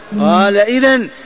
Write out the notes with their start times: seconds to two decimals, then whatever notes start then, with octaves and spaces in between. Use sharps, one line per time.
0.12 G#3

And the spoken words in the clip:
قال إذا